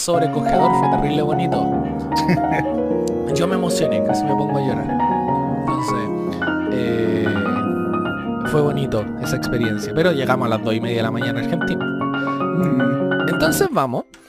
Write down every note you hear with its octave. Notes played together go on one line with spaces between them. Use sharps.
C#3 F5
A#3
F5
F#3 F#5
A#5
B5
C#3 A#5
G#5
C#2 F#5
F3
C#3 F#5
C#2 F#5
D#2
A#3
D#3 A#5
D#2
F5
F#5
D#4 G#5
C#5
A#3
B4
F3 A#4
F2
C#4 G#4
A#3 A#4
F#3 C#5
D#5
G#2
C#5
D#4 F#5
G#3 A#5
C#3 G#5
D#2
B3 G#5
A#5
F#3 G#5
C#3 A#5
D#2
D#4 C#6
B5
G#3 C#6
F3
F2
F#6
D#4 F6
G#3
F3
F#2
G#2 F#6
F6
B3 D#6
D#6
F3
G#2
D#6
C#2 F6
A#3
B2 F#6
C#2
G#2
A#3
D#3 F6
G#2 F6
G#2 F#6
G#3
F3 F6
G#2
D#4
A#3
F#3
C#3
C#4 F#6
A#3
F#3 F#6
C#3 F6
C#3 C#6
F6
C#4
C#6
F#3 D#6
C#3
C#4 F#6
F#3
F#6
D#3 F6
F6
D#2
F#6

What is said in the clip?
sobrecogedor, fue terrible bonito. Yo me emocioné, casi me pongo a llorar. Entonces, eh, fue bonito esa experiencia. Pero llegamos a las 2 y media de la mañana a Argentina. Mm. Entonces vamos,